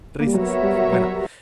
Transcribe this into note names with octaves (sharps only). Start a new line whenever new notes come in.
A#3
G3
F#3 B3 F#4 A#4 C#5 E5
G3
F#3